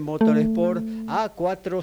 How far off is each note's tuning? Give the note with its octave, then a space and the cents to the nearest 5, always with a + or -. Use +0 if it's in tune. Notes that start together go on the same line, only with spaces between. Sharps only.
A3 +15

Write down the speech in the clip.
Motorsport a cuatro